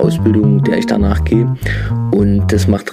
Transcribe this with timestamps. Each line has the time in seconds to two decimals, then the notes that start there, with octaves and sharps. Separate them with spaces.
0.03 E3
0.18 G2
0.43 C#3
0.63 A#3
1.00 D#2
1.14 D#2
1.33 C3
1.62 G#1
1.90 A#2
2.19 G1
2.39 F#2
2.55 F#2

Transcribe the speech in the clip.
Ausbildung, der ich danach gehe. Und das macht